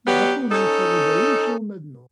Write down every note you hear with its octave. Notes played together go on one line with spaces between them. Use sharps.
F#3 G3 B3 G4
C#4 D#4 A4